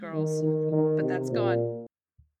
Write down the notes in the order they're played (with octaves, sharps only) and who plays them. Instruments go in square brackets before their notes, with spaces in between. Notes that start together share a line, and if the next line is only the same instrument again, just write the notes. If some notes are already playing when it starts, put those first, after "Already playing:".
[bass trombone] D#3
D#3
D#3
C3
A#2